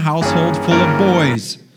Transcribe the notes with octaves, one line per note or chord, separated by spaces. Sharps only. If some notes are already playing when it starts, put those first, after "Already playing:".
G2 E3 A#3 C#4 G#4
G2 E3 A#3 C#4 A#4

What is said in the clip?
household full of boys.